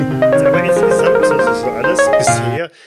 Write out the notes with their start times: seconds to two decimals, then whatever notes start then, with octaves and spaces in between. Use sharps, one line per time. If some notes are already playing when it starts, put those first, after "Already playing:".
Already playing: D#3 C4
0.11 C3
0.22 D#5
0.33 D#3 C#5
0.46 C#5
0.54 F3 C5
0.69 C5
0.76 G#3
0.83 A#4
0.91 C5
0.98 G#3 A#4
1.07 C5
1.15 A#4
1.20 D#4 C5
1.31 A#4
1.39 A#3 C5
1.47 A#4
1.63 G#4
1.84 D#4 C5
1.99 C#5
2.06 G#4
2.13 D#5
2.27 A#2 F5